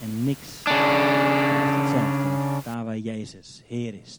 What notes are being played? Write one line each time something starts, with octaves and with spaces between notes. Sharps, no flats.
C#3 D4